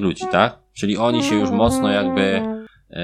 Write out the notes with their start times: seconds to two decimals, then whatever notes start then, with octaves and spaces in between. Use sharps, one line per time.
0.20 F#4
1.10 D#4
1.20 C#4
1.29 D#4
1.40 C4
1.51 A#3
1.61 A#3
1.70 C4
2.01 C4
2.30 A3